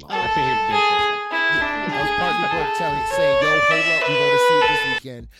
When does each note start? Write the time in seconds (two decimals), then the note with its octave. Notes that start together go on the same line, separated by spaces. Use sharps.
0.11 A4
0.72 G#4
1.31 E4
1.61 D4
1.92 G#4
2.51 A4
3.11 C#5
3.41 D5
3.71 E5
4.01 B4
4.61 A4